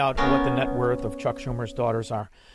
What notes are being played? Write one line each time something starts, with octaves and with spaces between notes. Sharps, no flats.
B3 C#4 A#4 F5